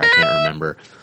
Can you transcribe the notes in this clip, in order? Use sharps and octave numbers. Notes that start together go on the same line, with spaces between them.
A#4
B4
E5